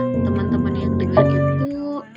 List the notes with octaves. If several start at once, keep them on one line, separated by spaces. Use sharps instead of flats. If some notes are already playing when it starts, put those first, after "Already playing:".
Already playing: B2 C5
F#1
E2
F#1
C#3 D5